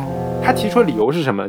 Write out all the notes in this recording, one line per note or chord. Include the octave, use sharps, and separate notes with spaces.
E2 B2 F3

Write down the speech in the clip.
哦他提出的理由是什么呢？